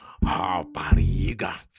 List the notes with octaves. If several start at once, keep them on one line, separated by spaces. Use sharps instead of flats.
D4
F1 E2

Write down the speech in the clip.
Rapariga!